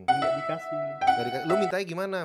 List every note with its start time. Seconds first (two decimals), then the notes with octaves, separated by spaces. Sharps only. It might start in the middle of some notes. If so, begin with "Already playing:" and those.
0.08 F#5
0.22 E5
1.01 G5
1.07 F#5
1.50 E5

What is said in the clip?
tapi nggak dikasih. Nggak dikasih. Lu mintanya gimana?